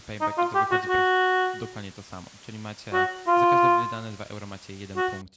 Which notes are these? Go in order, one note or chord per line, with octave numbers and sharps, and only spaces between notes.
D#4
F4
G4
F#4
F#4
F#4
F4
F#4